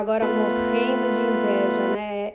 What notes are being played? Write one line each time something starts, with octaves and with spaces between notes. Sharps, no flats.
A3 B3 F4 B4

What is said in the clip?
agora morrendo de inveja, né?